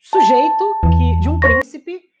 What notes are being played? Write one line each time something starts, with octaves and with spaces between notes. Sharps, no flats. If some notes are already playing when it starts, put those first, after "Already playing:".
A5
E2
C5 C#6 A#6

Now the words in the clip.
sujeito, que, de um príncipe,